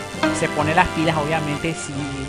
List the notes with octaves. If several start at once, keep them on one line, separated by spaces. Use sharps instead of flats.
G3 D#4 E4 D#5 F6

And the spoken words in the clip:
se pone las pilas, obviamente, si,